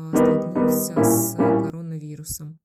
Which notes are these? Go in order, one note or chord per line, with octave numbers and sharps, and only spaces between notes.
D#3 G3 B3 D#4
D#3 G3 B3 D#4
A#2 G3 A#3 C#4 E4
A#2 G3 A#3 C#4 E4